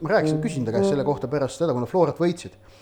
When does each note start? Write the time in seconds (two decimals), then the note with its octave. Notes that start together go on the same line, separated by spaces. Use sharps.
0.21 D#3
0.75 G3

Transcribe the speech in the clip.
ma rääkisin, küsisin ta käest selle kohta pärast seda, kui nad Florat võitsid.